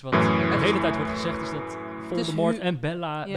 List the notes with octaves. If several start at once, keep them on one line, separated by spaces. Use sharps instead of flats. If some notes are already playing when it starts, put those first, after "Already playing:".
F#2 A2 E3